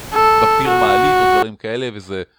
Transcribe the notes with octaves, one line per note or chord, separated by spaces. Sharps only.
A4
F#4